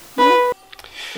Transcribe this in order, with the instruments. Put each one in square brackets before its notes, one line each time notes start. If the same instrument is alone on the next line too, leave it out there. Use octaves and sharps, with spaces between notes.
[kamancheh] B4